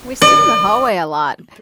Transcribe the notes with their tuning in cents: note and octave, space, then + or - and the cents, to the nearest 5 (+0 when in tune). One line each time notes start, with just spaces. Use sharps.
D5 +45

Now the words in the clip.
We stood in the hallway a lot.